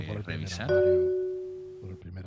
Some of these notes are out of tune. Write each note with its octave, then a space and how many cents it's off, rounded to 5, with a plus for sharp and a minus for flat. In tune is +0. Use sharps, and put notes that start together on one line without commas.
F#4 +0 D5 +0